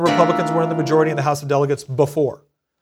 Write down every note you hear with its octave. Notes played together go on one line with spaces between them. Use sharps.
E3 A3 D4 F4 A#4 E5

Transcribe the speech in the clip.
Republicans were in the majority in the House of Delegates before.